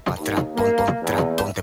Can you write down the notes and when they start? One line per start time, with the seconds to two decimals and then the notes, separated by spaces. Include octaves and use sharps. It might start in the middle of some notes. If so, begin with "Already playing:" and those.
0.18 D#2
0.54 A#3
1.02 E2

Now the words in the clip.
pa' atrás, pon, pon, trap, ponte